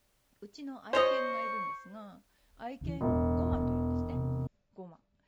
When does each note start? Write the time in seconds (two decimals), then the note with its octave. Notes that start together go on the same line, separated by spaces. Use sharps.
0.93 C#4 C5 C#5 D#5 C#6
2.81 D2 C#3 E3
3.01 E1 A1 B2 A3
3.56 E2 B2
4.13 C3